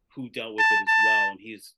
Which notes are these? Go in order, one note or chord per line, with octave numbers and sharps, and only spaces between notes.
A5
A5